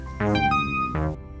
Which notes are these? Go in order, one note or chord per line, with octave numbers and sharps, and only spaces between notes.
G#2
G5
D#6
D#2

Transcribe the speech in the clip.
うん